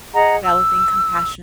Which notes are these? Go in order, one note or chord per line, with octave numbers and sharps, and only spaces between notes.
G#4 D#5 F#5 A#5
E6